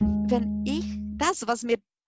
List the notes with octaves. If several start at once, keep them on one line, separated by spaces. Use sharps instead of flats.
D#2 G#3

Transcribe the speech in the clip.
wenn ich das, was mir